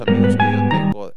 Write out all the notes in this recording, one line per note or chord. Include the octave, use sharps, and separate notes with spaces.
G#2 G3 B3 A#4
B4
G#2 G3 B3 G#5
D#3 G3 A#5